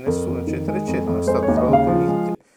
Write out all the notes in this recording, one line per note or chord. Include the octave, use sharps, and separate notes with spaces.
F2 A#4
F2
D#3
G#3
F2
F2
G#3 C5
C#5
D#2
D#5
C#3
F5
F3
G#3